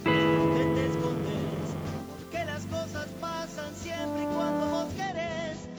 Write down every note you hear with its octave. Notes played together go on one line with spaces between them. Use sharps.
F#1 A2 D#3 E4 G#4 B4
D4